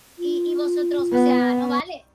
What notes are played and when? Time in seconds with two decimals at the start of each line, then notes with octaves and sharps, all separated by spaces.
0.18 F4
1.12 B3